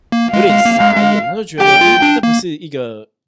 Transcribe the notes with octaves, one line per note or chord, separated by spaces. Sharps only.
A#3
G#3 F5
G#3
A#3
G#3
G#3
G4 G5
F4
D4
A#3